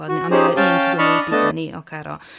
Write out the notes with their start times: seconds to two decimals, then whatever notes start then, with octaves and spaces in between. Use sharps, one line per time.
0.08 F#4
0.31 C#4 D#4 G4 G#4 C5
0.57 C#4 F5 G5 A5
0.99 D4 D#5 A5 B5 C#6 F6
1.32 A3 B3 D4 D#5 A5